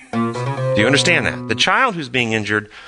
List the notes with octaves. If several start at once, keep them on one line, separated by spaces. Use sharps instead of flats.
A#2
B2
C#3
C3
B2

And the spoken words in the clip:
Do you understand that? The child who's being injured